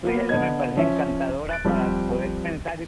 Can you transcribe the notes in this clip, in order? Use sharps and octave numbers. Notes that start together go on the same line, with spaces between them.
A#3 B3
D3 B3 D#5 G#6
F3 C#4 E5
F#6 A6 D7
F3 G3 C4 G4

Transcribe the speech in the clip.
tuya ya me parece encantadora para poder pensar y